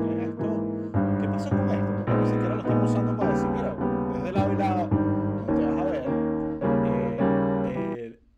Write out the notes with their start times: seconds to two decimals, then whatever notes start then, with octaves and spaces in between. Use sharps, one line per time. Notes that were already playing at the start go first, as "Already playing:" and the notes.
Already playing: G#2 E3 A#3
0.37 G#2 E3 A#3
0.94 G#1 G2 G3
1.51 G#1 G2 G3
2.07 A#1 A#2 G#3 B3 D#4
2.64 A#1 A#2 G#3 B3 D#4
3.21 D#2 C#3 G3 B3 G4
3.78 D#2 C#3 G3 B3 G4
4.35 G#1 G2 D#3 G3
4.91 G#1 G2 D#3 G3
5.48 D#2 D#3 A#3 C#4
6.04 D#2 D#3 A#3 C#4
6.61 D#2 C#3 G3 A#3 C#4
7.18 D#2 C#3 G3 A#3 C#4
7.75 E3 G3